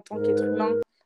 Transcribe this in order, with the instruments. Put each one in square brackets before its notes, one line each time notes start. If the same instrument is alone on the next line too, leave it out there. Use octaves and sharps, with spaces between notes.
[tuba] G#2 [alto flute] A#4
[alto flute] B4
A#4